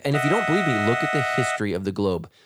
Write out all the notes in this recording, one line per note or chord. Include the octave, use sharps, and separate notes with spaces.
D#5 E5 F#5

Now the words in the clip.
and if you don't believe me, look at the history of the globe.